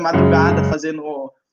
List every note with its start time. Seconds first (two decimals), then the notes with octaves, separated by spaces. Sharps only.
0.13 F#2 C#3 G#3
0.49 C#3 G#3